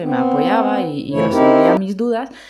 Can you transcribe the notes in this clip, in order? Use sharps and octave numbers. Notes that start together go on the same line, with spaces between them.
B3 C4
F#2 E3 F3 A3 E4 C#5
C4 D#4 E4 G4 A#4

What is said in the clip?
y me apoyaba y resolvía mis dudas,